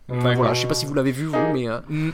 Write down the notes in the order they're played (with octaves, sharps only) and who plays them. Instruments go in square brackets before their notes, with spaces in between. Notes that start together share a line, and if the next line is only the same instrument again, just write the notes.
[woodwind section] B2
[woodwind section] A#3 G4 [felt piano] D#4 G#4